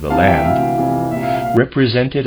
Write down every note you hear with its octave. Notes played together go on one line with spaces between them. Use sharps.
C2 C3 E3 F5 A5
E5 G5
D2 C3 E3 F5
F2 C3 E3
C2 A#2 E5
F5
F5